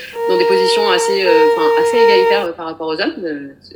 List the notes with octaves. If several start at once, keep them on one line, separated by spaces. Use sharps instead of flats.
A#4
A#4
A#4
A#4